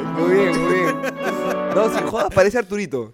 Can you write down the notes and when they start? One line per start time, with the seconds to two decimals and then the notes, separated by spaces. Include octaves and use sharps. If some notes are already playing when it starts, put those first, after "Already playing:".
Already playing: E3 A3 C4
0.37 C#5
1.17 D3 F#3 B3 D4 C#5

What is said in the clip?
muy bien, muy bien. No, sin jodas, parece Arturito.